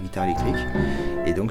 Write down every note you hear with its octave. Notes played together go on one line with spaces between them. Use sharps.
G5
B1
A6
C#2
F3
E5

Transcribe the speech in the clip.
guitare électrique. Et donc